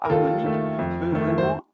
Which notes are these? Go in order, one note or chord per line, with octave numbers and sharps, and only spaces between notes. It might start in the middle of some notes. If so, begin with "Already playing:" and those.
A#4
D#2 F4 A4
D#3 A3
F2
D#3 A3
C5